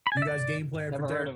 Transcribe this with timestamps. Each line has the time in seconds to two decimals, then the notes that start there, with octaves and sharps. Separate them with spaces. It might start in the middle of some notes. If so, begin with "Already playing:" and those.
0.07 B5
0.12 G#5
0.17 D5
0.22 E5
0.27 D5